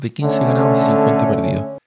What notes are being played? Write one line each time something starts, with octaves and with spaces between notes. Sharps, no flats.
D3 A3 C#4